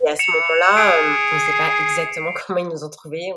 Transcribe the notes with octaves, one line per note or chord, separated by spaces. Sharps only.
C#7 E7 F7
G#4 D7
C7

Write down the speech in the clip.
Et à ce moment-là, on ne sait pas exactement comment ils nous ont trouvés.